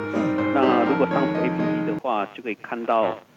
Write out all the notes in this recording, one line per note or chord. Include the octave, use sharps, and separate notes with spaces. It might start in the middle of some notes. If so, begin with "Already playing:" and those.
Already playing: G#2 A#4
G3 C4 D#4
G#2 C5
G3 C4 D#4 G4
F2 A#4
D#3 G#3 C#5
F2 D#5
D#3 G#3 D#5